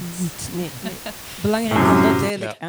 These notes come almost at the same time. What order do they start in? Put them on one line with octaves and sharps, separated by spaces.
A2 F#2 C3